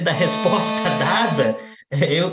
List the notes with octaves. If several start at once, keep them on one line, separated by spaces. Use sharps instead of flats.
A3 D#5